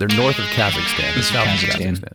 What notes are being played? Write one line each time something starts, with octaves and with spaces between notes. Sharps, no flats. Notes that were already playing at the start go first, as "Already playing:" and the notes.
A#3
G#3
G3
E3
G3
A#3
G#3
G3
E3
G3